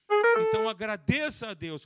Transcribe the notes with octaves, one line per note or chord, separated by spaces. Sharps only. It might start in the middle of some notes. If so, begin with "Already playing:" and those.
G#4
A#4
A4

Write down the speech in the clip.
Então agradeça a Deus.